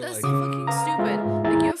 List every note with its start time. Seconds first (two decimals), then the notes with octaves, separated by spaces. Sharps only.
0.23 C#3 D6 D#6
0.67 B4 F5 A#5
0.98 G#3 A3 F4 E5
1.25 G#2
1.44 D#2 E4 G#4 E5 A#5 A6